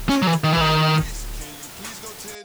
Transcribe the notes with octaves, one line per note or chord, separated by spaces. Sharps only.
C#4
F#3
E3
D#3
E3
D#3